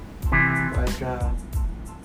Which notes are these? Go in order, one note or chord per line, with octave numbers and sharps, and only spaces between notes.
C3 E3